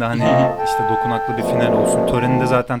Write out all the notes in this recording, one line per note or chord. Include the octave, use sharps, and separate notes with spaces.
A3 A#3 C4 F4 D#5 A5
A4 G5 A5
F#2 A#2 F3 G#3 A3 B3
D2 D#3 A5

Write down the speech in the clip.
de hani işte dokunaklı bir final olsun. Töreninde zaten